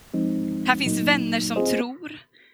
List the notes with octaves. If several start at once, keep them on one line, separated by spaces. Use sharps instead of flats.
F3 G#3 C4 D#4
A#2 F#3 A#3 D#4
C4 F4 G#4 C5 D#5